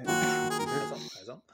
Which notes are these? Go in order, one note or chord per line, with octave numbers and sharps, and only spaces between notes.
D#3 F#3 A#3 F4 F#4
G#4
A#4
G#4